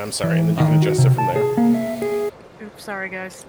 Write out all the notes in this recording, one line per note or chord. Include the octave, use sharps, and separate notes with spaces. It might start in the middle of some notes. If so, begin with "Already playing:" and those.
E3
D#3
F#4
C3
A5
G#4
A#3
E5
G#4